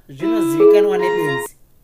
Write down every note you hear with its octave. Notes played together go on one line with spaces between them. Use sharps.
E4
G#4
F4 A#5